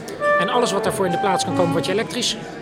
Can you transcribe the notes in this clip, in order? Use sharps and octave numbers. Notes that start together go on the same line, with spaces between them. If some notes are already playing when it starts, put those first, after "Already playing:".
D5
A3
G5
C#4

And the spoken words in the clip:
En alles wat daarvoor in de plaats kan komen wat je elektrisch